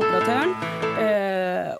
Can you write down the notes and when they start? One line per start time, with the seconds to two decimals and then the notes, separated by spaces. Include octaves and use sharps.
0.01 A2 A4
0.21 A2
0.42 A2
0.62 E3
0.82 A2 A4